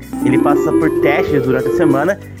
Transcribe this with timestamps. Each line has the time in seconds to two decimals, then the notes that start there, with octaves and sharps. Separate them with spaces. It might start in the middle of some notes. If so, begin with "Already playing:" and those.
0.13 C4
0.22 D4
0.32 E4
0.40 F4
0.56 G4
0.71 E4
0.87 F4
1.02 G4
1.19 A4
1.34 A#4
1.50 A4
1.66 F4
1.82 E4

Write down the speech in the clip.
Ele passa por testes durante a semana